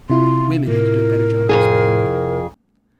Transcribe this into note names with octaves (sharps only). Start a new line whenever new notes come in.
C3 E4 F4 C6
A2 A#4
F2 G#2 G#4